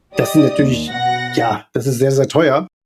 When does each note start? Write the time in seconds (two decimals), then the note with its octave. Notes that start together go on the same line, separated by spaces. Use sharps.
0.14 G4 D5 D#5 D#6
0.58 D#2
0.89 B2 F#5 A#6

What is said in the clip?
das sind natürlich, ja, das ist sehr, sehr teuer.